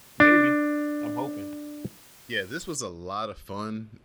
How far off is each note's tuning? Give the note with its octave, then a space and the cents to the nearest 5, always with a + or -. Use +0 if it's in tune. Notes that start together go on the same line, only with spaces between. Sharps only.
D4 +10